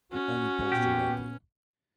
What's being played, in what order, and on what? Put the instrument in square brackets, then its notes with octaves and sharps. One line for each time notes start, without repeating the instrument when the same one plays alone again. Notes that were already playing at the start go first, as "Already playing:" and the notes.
[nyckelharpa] C#4 [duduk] F#4
[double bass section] A#2 B3 [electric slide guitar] G4